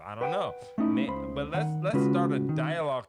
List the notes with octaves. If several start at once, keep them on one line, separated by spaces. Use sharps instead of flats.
B4 F#5 G5
A3 C#4 D#4 E4
C#2 C#3 C5 B5
D#3 F#5
C#3 G#3 C#4 F4 F#4 B4
D#3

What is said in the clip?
I don't know. May, but let's let's start a dialogue